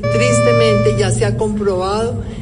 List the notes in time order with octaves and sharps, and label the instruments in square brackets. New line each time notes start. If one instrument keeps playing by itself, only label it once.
[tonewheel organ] A#2 [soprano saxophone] D5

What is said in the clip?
tristemente ya se ha comprobado